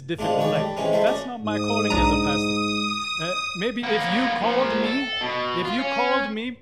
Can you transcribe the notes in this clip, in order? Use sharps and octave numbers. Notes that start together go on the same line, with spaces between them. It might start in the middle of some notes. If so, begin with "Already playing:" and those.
G#2 C3 G#3 D4 F4 F#5
E2 D#3 G#3 F#4 C#5 D5
G3 A4
C3 E3 G#3 C4 C#4
G#3 E4 A4 C5 E5
C#4 F#4 A#4 D5
G#2 D#6
B1 D4 A#5
A#3 B3
A#2 F3
A4
B2
F4
C#4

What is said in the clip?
difficult life. That's not my calling as a pastor. Uh, maybe if you called me if you called me,